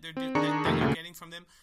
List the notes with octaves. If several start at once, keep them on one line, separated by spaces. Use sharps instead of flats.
C4
D#3 D4 G#4 A#5 C#6 C#7
F2 C3 D#3 A3 A#3
D2 A#2 C#3 A3